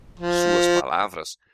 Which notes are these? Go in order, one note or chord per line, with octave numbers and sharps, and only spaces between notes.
F3